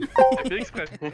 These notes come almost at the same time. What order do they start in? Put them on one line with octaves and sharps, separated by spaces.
A#5 C5 G5